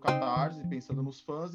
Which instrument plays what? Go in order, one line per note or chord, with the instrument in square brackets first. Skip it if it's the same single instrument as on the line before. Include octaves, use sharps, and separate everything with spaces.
[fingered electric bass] C#3 [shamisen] C4 D#4
[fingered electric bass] D#3
F3
C#3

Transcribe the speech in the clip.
Catarse, pensando nos fãs,